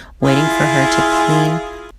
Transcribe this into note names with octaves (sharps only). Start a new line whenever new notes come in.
E4 F4 G#4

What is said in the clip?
waiting for her to clean